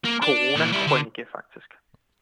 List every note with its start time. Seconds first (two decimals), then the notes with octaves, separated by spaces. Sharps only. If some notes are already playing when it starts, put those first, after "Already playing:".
0.05 A#3
0.22 D4
0.56 A#2 E3
0.72 G3 E4
0.87 D3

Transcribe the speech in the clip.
coronakrønike faktisk.